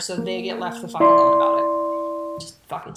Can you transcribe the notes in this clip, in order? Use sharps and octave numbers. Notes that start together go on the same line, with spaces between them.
A#3
E4 D5 C6